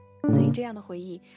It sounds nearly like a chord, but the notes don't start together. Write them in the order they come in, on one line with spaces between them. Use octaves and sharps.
D4 A2 C#3 A#3